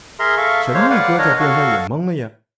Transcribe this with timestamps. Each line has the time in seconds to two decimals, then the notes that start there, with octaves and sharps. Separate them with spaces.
0.19 G#4 A#4 E5 A#5 C6
0.37 A4 E5 F5 C#6
0.74 G#3 A#3 C5 C#5 F5
0.90 B4 D5 F5 F#5
1.18 D4 A#4 C#5 D#5
1.40 F#4 A4 F5 C#6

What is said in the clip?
神秘哥在边上也懵了呀，